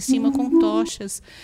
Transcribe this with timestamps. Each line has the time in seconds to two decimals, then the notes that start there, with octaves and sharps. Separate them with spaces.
0.08 C4
0.23 C#4
0.52 E4